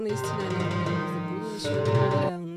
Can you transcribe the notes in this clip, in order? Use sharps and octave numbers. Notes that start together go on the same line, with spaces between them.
C3
D#3
D#3
F3
D#3
F3
D#3
D3
C3
A#2
C3
D3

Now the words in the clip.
наистина е една голяма заблуда, защото реално